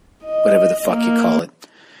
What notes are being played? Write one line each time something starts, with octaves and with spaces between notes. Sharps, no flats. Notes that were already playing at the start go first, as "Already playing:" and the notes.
D#5
A#3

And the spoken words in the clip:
whatever the fuck you call it.